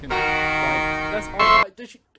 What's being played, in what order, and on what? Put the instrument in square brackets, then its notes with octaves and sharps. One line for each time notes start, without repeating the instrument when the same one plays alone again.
[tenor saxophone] D#3 [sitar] F#4 A#4
[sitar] F2 F3 [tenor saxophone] A3 [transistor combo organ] E5 C6 C#6